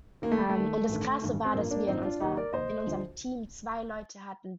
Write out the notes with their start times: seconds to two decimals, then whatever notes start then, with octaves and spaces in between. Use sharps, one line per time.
0.22 D#2 D#3 A#3
0.31 A3
0.49 A3
0.55 D#2 D#3
0.89 A1 G2 D#3
1.21 A1 G2 D#3
1.45 C4
1.54 A1 G2 F3 A#3
1.71 A#3 D4
1.87 A1 G2 F3 C4 D#4
2.04 D4 F4
2.20 F1 D#2 D#3 D#4 G4
2.37 A#4 D5
2.53 F1 D#2 D#3 C5 D#5
2.86 D2 D3 F3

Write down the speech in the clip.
Ähm, und das Krasse war, dass wir in, unserer, in unserem Team zwei Leute hatten,